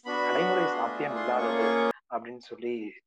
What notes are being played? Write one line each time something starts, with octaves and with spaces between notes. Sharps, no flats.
B3 D4 F#4 B5
A3 D4 F4 G#4 C6
C6
A#3 C#4 F4 G#4 C#6
C#6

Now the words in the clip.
நடைமுறை சாத்தியம் இல்லாதது அப்படின்னு சொல்லி